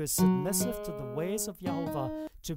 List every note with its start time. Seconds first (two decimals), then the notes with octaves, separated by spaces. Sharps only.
0.18 F#3
0.60 G#3
1.66 C#4
1.86 D#4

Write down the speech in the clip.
is submissive to the ways of Yahovah to